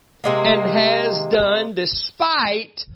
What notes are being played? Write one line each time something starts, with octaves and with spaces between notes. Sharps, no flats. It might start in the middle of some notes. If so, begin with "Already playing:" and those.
C3 G#3 A#3